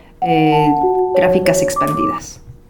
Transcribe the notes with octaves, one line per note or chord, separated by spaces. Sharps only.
F#5
A5
F#4
C#5
C#5
D6